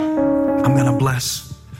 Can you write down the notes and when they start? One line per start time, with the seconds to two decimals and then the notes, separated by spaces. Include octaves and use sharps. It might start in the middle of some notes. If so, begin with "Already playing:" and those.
Already playing: D#4
0.17 C#4
0.48 C#4
0.68 C#4